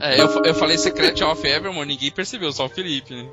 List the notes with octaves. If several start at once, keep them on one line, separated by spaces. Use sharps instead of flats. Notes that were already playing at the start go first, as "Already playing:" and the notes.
D4 D#4 G#4 D#5 C#6 F6